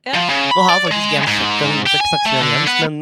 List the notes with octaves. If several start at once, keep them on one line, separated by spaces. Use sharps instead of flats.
F3
C#3
B5
D5
G#3
G#2
G4
G#5
A3
D3
B3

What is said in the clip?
ja. Nå har faktisk Jens kjøpt en Jeg skal ikke snakke så mye om Jens, men